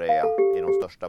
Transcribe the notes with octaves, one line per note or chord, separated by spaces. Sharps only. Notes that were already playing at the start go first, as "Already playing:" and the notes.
F5
A4
G4
G4